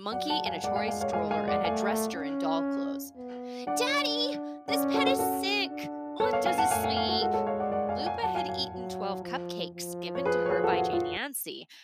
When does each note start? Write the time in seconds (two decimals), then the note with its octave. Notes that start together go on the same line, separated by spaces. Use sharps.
0.12 F#3 D5 F#5
0.30 F#5 A5
0.46 F5 G#5
0.63 G#3 D5 F#5
0.76 F5 G#5
0.88 F5 G#5
1.01 C#5 F5
1.13 G#3 F5 G#5
1.31 F5 G#5
1.48 D5 F#5
1.64 A3 F5 G#5
2.15 C#4
3.17 B3
3.67 D4 D5 F#5
4.68 C#4 D5 F#5
4.93 F#4 A4
5.06 F#4 A4
5.19 C#4 F#4 A4
5.70 D4
6.20 B3 A4 C#5
6.33 C#5 F5
6.46 F5 G#5
6.58 F#5 A5
6.71 A3 F5 G#5
6.83 F5 G#5
6.96 F5 G#5
7.09 F#4 A4
7.21 G#3 F#4 A4
7.34 A4 C#5
7.47 C#5 F5
7.60 D5 F#5
7.72 D5 F#5
7.89 F5 G#5
8.00 F#5
8.06 F5 G#5
8.23 F#3 F#5 A5
8.35 F5 G#5
8.48 F5 G#5
8.74 F#3
9.24 F3
9.75 F3
10.15 C#5
10.25 G#4 B4
10.46 C#5
10.50 G#4 B4
10.63 F#4 A4
10.72 F4
10.75 F#4
10.93 F4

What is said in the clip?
monkey in a toy stroller and had dressed her in doll clothes. Daddy, this pet is sick. All it does is sleep. Lupa had eaten 12 cupcakes given to her by Jane Yancey,